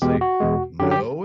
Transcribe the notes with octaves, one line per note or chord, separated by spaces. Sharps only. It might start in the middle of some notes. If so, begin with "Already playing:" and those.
E2 B2 G#3 G4
F#4
E2 B2 G#3
F#2 D3 F#3 G4
G4